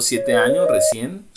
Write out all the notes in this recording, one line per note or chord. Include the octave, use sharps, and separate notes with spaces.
C#5
B4
C#5
D#5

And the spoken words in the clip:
siete años recién,